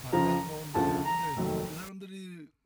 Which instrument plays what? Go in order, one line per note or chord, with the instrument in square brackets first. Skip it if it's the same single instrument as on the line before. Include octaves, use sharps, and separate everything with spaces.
[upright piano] F2 C#3 F3 [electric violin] A#5
[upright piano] E1 D2 C#3 F3 [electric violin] A5
[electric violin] A#5
[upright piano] F1 D#2 D#3 F#3 A3